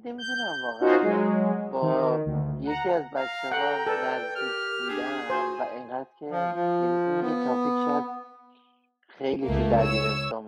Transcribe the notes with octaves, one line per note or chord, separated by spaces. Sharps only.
G6
C#4 D#4 F4 F#4 A#4 C5
F#3 G#3
D#3
D2
F#5 A#5
F5 A#5
A4 F#5 G5
A4 B4 D5
G4 A#4 F6
D4 G#4
F#4 C5 G#5
F3
F3
B3
C#2 A3 A#3
C#5 E6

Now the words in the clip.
نمی‌دونم واقعا با یکی از بچه ها نزدیک بودم و اینقدر که یعنی این یه تاپیک شاید خیلی تو دبیرستان